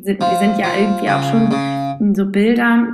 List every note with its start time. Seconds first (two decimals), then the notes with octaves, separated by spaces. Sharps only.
0.21 F3
0.64 F3
1.07 C#3
1.51 C#3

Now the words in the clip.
sind, wir sind ja irgendwie auch schon so Bilder,